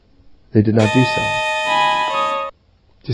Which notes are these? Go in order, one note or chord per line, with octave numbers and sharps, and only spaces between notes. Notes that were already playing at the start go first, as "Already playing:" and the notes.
D#5 A5
G#5 B5
C#5 D#6